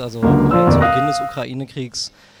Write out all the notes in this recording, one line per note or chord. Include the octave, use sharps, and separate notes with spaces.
C#2 D3 F#3 A#3
F3 F4 D5 E6
F1 D#2 B2 D5
F5 D#6 F#6 A#6